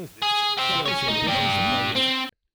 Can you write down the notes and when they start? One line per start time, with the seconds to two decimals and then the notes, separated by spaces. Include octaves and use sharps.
0.22 G#4
0.57 G4 C5
0.86 C#5 G#5
1.09 D#4
1.28 D4 G4
1.95 C4